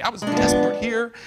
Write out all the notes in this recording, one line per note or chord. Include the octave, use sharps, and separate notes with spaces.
F3 G#3 B3 D4